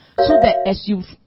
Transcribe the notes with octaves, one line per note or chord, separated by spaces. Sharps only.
F#4 A#4 C#5 F5
E5
F5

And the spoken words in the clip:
So that as you